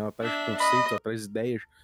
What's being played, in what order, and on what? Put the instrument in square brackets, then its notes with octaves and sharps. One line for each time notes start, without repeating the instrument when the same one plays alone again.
[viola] D4 E5
[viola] D#5 [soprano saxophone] B5